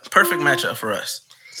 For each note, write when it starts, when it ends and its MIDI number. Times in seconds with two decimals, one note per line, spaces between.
0.21 0.58 65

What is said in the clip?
Perfect matchup for us.